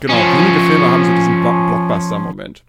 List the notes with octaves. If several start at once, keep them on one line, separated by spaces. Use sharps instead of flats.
F3 C#4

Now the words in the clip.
Genau, wenige Filme haben so diesen Blo Blockbuster-Moment.